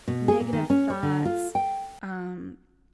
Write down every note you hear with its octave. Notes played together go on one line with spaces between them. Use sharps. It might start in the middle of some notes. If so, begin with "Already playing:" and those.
B2
G#4
A#2
D#3
C#4
C#5
D3
F4
G5